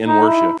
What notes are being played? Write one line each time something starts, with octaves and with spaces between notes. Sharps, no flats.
D#4
E4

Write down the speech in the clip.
in worship.